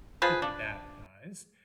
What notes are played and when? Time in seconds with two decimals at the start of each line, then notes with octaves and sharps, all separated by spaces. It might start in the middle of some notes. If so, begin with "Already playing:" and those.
0.22 F3 G#4 B4
0.42 D4